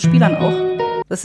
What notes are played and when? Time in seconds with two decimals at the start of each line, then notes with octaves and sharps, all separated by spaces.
0.04 E3
0.24 D#5
0.41 F#4
0.80 A#4